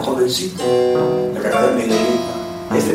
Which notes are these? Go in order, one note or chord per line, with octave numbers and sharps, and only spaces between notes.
B2 C4 C6
C2 D#3
A3 C#5 F5 D6
F3 E4 D#5
A2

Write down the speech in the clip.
jovencito. El ratón Miguelito. Este